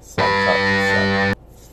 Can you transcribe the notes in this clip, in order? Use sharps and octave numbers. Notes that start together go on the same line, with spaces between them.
G2 B4